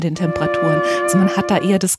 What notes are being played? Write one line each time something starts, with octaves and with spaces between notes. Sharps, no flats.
F4 D5